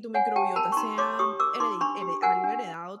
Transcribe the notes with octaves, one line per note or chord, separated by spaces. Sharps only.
C#5 F#5 G#5
G4 G5 A5
A#4 A5 B5
C#6
D#4 A#5 C6
C#5 C6 D6
G4 C#6 D#6
A#4 D6 E6
D#4 C6 D6
D4 B5 C#6
G4
A#4 F#5 G#5
D4